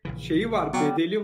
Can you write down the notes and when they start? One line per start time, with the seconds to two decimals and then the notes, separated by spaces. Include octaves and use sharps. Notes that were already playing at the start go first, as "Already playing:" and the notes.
0.05 A#1 C#3 E3
0.57 F#5 D6
0.73 F#3 G3 B3 G4 C#5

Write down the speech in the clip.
şeyi var, bedeli